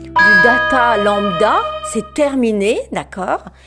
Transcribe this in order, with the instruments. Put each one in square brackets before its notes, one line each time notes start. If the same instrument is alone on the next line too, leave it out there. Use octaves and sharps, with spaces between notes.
[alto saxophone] D#5 [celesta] B5 G#6